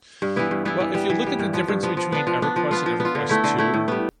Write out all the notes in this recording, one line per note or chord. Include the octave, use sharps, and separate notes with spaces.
G2
E3 B3 E4
G2
E3 B3 E4
E3
G3 B3
E3
G3 B3
G2
F3 B3
G2
F3 B3
F3
B3 D4
F3
B3 D4
F3
B3 F4
F3
B3
F4
D3
A3 E4
D3
A3 E4
A2
G3 B3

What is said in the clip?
Well, if you look at the difference between EverQuest and EverQuest 2,